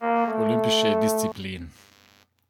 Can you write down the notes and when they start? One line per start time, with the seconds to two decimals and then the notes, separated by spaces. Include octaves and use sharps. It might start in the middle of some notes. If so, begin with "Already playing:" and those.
Already playing: A#3
0.27 A3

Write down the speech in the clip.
olympische Disziplin.